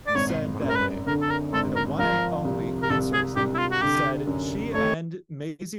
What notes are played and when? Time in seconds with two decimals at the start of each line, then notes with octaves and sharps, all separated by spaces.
0.07 D5
0.15 G#1 C#5
0.62 F#2
0.69 A#4
0.76 B4
1.07 D3 A#4
1.21 A4
1.30 A#4
1.53 G#1 A4
1.76 A#4
1.99 F3 A#4
2.45 C2
2.82 A#4
2.90 C2 A4
3.13 G#4
3.36 C2 G4
3.55 E4
3.59 F4
3.71 F#4
3.82 D3 G4
4.27 F#2
4.73 A3 C#5